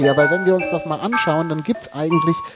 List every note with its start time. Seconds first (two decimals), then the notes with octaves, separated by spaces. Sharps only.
0.01 A4 C#5 E5 G5 A6 F#7
0.18 D#5 G5 A#5 F#6 C#7
0.59 D#4 C#5 D5 G5 D7 E7
1.12 A5 D6 E6 G6 G#6 C#7
1.75 E5
2.10 A#5 C#6 D7 F7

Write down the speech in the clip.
Ja, weil wenn wir uns das mal anschauen, dann gibt es eigentlich